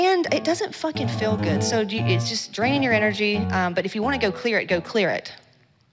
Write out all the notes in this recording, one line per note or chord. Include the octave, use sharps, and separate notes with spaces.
A2
A2
A#2
A2
G#2
G2
G#2
G2
A2
A#2
B2
A#2
C3
A2
F#2
E2
E2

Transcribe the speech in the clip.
and it doesn't fucking feel good. So do you, it's just draining your energy. Um, but if you want to go clear it, go clear it.